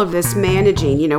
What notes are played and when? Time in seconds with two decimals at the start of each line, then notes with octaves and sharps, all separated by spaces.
0.24 A#2
0.47 F1
0.76 D#1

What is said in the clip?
of this managing, you know,